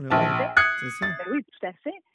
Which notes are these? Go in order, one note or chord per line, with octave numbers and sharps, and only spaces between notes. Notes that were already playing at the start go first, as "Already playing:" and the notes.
A#1 A5
D#6 F#6 G#6 C7 C#7
A6